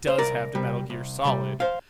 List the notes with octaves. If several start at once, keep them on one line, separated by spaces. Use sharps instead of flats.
C5
C2 A#4 D5
C3 G3
C2
C3 G3
C5 F5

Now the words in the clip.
does have to Metal Gear Solid.